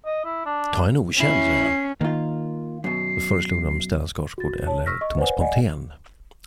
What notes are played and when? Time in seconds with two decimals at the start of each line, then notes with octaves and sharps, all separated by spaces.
0.05 D#5
0.24 E4
0.45 D4
1.20 C#4 E4 C7
2.01 D#3 A#3 F4
2.84 F#2 B2 C7
4.38 F#4 A6
4.67 C#5 A5
4.86 C#6 E6 F6 A#6 B6
5.01 D#5 C#6
5.17 B4 C5 D5 F#5 G#5
5.40 D5 D#5 F#5 G#5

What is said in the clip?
Ta en okänd, sa jag. Då föreslog de Stellan Skarsgård eller Thomas Pontén.